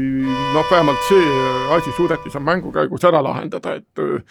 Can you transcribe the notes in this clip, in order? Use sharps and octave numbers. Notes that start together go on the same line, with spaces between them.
B4 D5